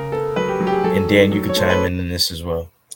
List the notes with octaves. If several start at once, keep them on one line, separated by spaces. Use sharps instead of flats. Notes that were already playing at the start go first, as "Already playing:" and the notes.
Already playing: C#3 A#4
B3 A4
F#3 B4
G4
F#3
G4
G#4
F#3 A4
D#3
F#3
C#5
A3 C5
B4